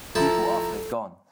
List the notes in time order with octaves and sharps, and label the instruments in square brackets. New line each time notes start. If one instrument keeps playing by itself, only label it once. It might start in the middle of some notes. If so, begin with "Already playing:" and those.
[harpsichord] F3 E4 A5 [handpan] A4 [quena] A#5